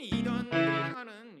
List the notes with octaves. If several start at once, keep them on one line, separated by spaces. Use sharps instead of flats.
C2 A#3
C#3 E3 E4